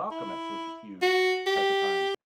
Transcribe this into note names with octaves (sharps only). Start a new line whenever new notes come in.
E4
F#4
G4